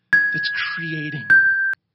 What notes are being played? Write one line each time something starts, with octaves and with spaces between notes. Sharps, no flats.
G#6
G6